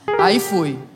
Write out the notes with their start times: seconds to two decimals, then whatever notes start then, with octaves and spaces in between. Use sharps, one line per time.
0.08 G#4
0.13 A#4
0.19 G4